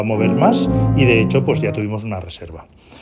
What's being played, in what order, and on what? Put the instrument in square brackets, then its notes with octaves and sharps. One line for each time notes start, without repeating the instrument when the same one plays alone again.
[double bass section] C3 F#3 A3 A#3 C4 C#4
A1 D#3 F3 C4
C3 F#3
D#3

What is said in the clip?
a mover más y de hecho pues ya tuvimos una reserva.